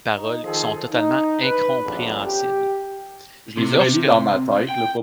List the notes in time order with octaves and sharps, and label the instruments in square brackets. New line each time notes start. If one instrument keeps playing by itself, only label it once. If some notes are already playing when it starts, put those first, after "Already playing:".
[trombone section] D#4
D#3 F3 G#4 A4
D#4
B4
A1 E2 F3 F#3 D4 A4
G4
[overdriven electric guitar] C3
G5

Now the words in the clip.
paroles qui sont totalement incompréhensibles. Je les Et aurais lorsque- lus dans ma tête, là, pas